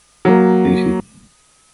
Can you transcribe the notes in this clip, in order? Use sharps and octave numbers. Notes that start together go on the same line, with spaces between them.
F#3 A#3